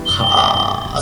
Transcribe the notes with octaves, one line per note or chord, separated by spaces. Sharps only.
G7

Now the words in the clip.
はあ。